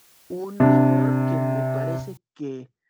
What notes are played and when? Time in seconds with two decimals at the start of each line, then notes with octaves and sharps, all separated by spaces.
0.60 C3 D4